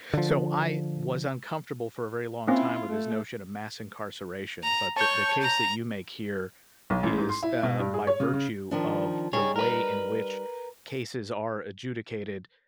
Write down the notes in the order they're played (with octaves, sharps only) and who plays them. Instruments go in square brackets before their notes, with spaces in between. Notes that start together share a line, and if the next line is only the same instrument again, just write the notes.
[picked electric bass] D3 F3
[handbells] A#3 C4 C#4 [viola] E4 F4
[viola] A3
[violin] A#5
[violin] C#5 C#6 [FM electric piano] A5 G6
[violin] A#5
[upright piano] B1
A1
G#2
C6
E4
B2
G2
G#4
C#5
C#3
C#3
[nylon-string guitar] D#3 F3 D4
[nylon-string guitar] G3 D#4 [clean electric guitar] G#4 C#5
[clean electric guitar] A#4 B4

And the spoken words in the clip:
So I was uncomfortable for a very long time with this notion of mass incarceration, but the, the case that you make here is uh, by virtue of the way in which cases are adjudicated